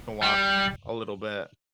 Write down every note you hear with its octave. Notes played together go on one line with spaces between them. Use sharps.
G3